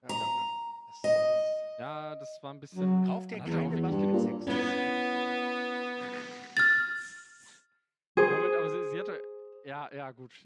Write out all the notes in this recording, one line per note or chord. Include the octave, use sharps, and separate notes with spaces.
A#5
D#5
F#3
E2
E2
G2
A#2
B3 C#4 E4
F6 A6
G#4 C5